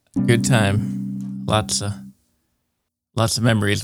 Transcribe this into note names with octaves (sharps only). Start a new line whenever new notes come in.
C3 G3 B3 C#4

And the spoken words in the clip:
good time. Lots of lots of memories.